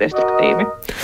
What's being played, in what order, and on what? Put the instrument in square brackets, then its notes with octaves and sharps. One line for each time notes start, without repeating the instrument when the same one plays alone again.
[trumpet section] F#4 A#4 D#5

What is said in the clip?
destruktīvi.